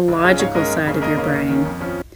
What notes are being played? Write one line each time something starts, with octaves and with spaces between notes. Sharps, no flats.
C#2
C#3 F3 C#4
G#2 C#5 F5
G#3 C#4 A#4 D#5
F2
C#3 A#3 C#4
D#2 A#4 D#5
C#3 A#3 C#4
D#2
D#3 C#4
F2
F3 C#4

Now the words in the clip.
logical side of your brain.